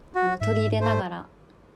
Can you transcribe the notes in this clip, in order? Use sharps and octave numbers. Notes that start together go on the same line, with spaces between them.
F#4
G#2 E5
A3 C5